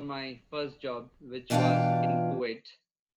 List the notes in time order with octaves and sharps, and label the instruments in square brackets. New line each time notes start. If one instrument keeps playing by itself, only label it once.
[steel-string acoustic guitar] B2 E3 D4 F4 F5 G5